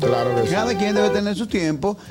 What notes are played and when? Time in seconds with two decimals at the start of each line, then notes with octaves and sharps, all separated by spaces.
0.02 G4 C5
0.96 B4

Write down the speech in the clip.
Claro que sí. Cada quien debe tener su tiempo.